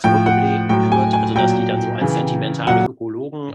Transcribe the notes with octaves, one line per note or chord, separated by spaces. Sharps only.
A2 F3 G5
F#5
A2 F#3 G5
G#5
G#5
A#2 F#3 G5
C#3 E3
A#2 F#3 F#5